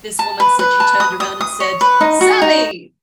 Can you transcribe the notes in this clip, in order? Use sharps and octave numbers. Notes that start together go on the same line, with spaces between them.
A5
B4
B4
A5
D#6
D#6
D#6
C#5
B4
D#4
F#4
D#4